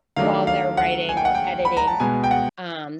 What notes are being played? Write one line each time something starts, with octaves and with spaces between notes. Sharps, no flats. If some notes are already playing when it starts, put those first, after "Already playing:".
D#3 F#3 A3 D4 F5
F5
F#5
G#5
G5
F#5
G5
B5
A#5
A5
B2 G#3 B3 G#5
G5
F#5